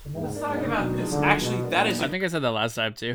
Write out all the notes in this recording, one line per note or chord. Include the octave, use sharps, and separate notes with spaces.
G#2
A#3 D4
G#2 D4
B3 D#4
B2 D#3 F#3
F3 G#3
D3
F#3 A#3
B2 G#3 B3
A#3 D4
A#2
B3 D#4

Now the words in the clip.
Let's talk about this. Actually, that is. I think I said that last time too.